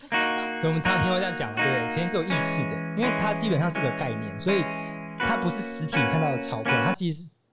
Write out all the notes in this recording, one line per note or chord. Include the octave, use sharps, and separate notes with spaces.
A#3 D#4 F#4
A#3 D#4 F#4
A#3 D#4 F#4
E3 G#3 C#4
E3 G#3 C#4
E3 G#3 C#4
E3 G#3 C#4
A#3 C#4 F#4 B4
A#3 C#4 F#4 B4
A#3 C#4 F#4 B4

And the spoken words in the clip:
所以我们常常听过这样讲嘛，对不对？钱是有意识的，因为它基本上是个概念，所以它不是实体你看到的钞票，它其实是